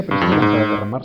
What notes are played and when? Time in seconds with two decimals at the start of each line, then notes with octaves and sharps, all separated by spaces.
0.11 G2
0.21 F2
0.32 G#2
0.42 G#2